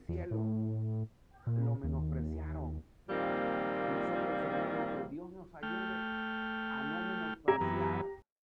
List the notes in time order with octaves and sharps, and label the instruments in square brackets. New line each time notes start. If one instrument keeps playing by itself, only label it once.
[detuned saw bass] E2
A2
A#2
D#2
[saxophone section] A#2 D#3 F3 G3 A#3 C4
[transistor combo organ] A3 G5 F6
[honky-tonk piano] G4 A#5 [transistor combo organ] D5 E5 G#5
[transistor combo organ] F#2 E3 B3